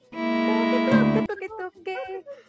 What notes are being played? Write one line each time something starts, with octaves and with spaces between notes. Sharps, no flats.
G#3 A#3 E4
D2